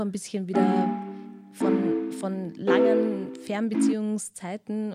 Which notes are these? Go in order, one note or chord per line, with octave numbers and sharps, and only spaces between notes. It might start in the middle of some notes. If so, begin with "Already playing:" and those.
G3 A#3 D4 G4
G#3 C4 E4 A4
C4 E4 G4 B4
A3 C#4 E4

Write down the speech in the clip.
ein bisschen wieder von, von langen Fernbeziehungszeiten